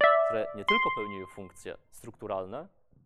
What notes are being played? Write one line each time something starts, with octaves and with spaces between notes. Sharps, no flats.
D5 E5
C6